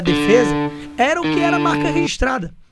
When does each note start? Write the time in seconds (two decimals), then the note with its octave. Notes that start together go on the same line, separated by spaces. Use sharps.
0.07 D3
1.24 D#3
1.34 D3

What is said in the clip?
defesa, era o que era marca registrada.